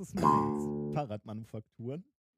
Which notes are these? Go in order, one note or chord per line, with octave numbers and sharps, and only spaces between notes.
D2